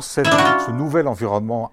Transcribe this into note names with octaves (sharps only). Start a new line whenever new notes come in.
E4
D4
F#4
F4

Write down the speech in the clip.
ce nouvel environnement